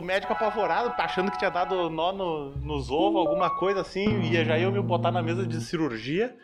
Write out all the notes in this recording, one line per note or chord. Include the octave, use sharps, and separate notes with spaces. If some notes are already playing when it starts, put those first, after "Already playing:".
F#5 G#5 B5 E6
C2
E4
D5
C#6
A#2 G#3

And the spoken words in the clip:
médico apavorado, achando que tinha dado nó no- nos ovos, alguma coisa assim. E já ia me botar na mesa de cirurgia.